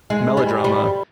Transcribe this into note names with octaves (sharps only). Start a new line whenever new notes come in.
G#3
G3
G3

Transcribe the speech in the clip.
melodrama